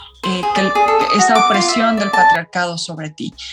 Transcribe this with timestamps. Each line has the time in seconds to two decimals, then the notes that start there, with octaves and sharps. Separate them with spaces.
0.23 C5
0.43 G#4
0.56 D5
0.75 G#4
0.88 A4
1.01 D#6
1.19 F#4
1.35 D6
1.54 F4
1.69 E5
1.97 D5
2.13 A5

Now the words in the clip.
eh, que, esa opresión del patriarcado sobre ti.